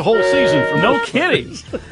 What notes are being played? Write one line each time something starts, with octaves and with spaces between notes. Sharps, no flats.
F#3 A#4
D#3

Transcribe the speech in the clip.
a whole season for No kidding.